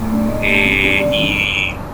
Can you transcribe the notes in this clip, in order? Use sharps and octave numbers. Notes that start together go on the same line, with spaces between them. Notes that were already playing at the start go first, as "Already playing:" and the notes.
Already playing: A2
A3 D4
A2 D#5
A3 D4
C3
D#3 G3 D4
C3 D5
D#3 G3 D4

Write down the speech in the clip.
eh, y